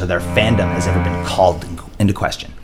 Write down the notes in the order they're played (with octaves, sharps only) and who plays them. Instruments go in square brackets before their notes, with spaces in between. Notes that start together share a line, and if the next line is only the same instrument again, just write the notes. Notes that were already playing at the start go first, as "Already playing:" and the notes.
[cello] F2 D3